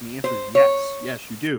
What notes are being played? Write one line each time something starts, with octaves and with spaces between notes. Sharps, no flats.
C5
C#5